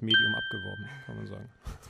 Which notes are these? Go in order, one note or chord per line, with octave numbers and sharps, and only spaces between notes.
G6 G7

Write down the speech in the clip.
Medium abgeworben, kann man sagen.